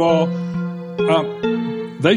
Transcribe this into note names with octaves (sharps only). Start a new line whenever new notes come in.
C5
F3 B4
F3
F3 G#4
A#3 A4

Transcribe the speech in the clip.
all, uh, they